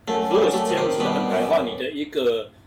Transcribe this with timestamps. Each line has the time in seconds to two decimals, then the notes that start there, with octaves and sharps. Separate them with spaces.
0.08 F#2 A3
0.31 G3
0.39 F#2
0.54 A3
0.70 D#3
0.77 C3 C4
1.00 B2 G3 B3
1.31 F#2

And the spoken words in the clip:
如果是这样子的安排的话，你的一个